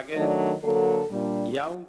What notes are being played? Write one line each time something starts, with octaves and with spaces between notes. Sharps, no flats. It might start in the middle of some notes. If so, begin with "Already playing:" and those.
D#3 F#3 A3 D4 D5
D3 F#3 A#3 A4
A#2 G3 D4